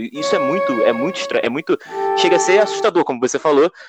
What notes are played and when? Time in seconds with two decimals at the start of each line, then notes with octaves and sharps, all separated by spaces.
0.19 C#5
1.90 G4 A4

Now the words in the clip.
Isso é muito, é muito estranho, é muito chega a ser assustador, como você falou,